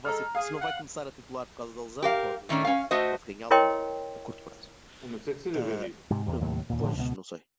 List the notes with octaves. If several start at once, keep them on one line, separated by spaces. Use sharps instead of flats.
G#3 A4 A#5 F6
G#4 F5
F#5
G4 A#4 F5
A2 D#3 A3 C#4 D4
C#4 F5
A3 F#4 C5 D#5
E4 A#4 C#5 D#5 G5 C6
G#2 C3
E2 C3
D#2 A2 C3 F#3
D#2 A#2
A2 D3 F3 D4
C#2 B2 A3 B3